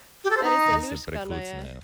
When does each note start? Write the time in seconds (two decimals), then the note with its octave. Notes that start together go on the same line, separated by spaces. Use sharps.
0.24 G4
0.31 A4
0.37 C5
0.43 D#4